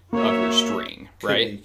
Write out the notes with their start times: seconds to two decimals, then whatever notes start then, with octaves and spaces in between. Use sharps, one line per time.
0.13 A#3 F#4 C#5 E5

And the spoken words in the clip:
of your string, Could right?